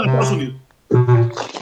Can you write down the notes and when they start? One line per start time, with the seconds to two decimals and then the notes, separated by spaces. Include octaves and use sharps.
0.05 C3
0.94 B2
1.07 B2
1.15 A#2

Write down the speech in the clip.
en Estados Unidos.